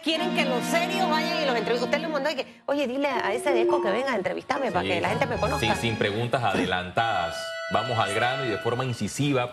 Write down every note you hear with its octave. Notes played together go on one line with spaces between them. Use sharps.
F3 A#3 B3 D#4 F4
F#4 F5
F4 D5
A#5 C#6
A4 B4 D#5
G#2 D#3 F3 G3 A#3 C#5 F#5 F6
D#1 D#2 D#3 G4 G#4 G#5
A3 C4 F#4 A#4 C#5
E5 F#6